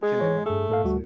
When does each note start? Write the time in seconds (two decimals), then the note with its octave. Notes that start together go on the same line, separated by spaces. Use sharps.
0.03 G#3 G#4
0.20 E3 C#5 D#5
0.46 G2 A3 G#4
0.70 G#2 A4 F5
0.84 D2 G3 F#4